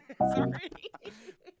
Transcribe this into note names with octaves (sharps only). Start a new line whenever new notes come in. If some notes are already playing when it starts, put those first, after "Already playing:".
C2 D#5 F#5
C3 F#3 A#3